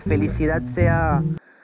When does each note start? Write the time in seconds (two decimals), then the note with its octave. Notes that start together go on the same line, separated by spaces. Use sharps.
0.06 G2 A#2 G3
0.29 A#1
0.54 B2
0.79 A#1 G#2 B2 D3
0.96 D1
1.11 D#3 F3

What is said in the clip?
felicidad sea,